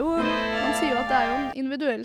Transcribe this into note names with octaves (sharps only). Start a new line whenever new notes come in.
A3 B3 E4 A4 C5 D#5 B5
D5 F5
G#3 G5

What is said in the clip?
jo Man sier jo at det er jo en individuell